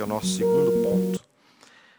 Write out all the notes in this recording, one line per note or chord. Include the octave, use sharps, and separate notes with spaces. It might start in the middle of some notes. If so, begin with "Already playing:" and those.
A#3
F#3
A#4
F4
A#3
F#3